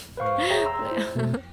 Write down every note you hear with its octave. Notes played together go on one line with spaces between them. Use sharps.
B4 C5 F5 C#6
G#4 C#5 E5 G5 A#5
A#5 C6 E6
E4 C5
B2 A3